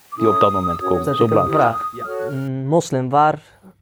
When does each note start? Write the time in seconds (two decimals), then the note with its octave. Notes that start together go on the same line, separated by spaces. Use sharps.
0.12 D6
0.17 C#4 E4 A4 D#6
0.69 E6
0.80 C#4 F#4 A#4 C#5 D#6
1.42 E4 G4 C5
2.04 F#4 A4 C#5 F6
2.17 F#6
2.28 F6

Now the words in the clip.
die op dat moment komen. Zet zo ik een vraag. Ja. Moslim, waar